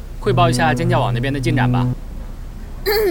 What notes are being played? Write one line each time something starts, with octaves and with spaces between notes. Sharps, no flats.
B2
B2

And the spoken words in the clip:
汇报一下尖叫网那边的进展吧。